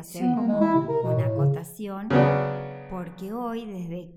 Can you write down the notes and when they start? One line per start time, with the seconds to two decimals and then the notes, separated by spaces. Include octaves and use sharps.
0.20 B3
0.35 A#3
0.48 G#3
0.60 E4
0.75 C3
0.88 A#4
1.03 B2
1.15 A2
1.36 C#3
2.10 C#3 F#3 B3 D4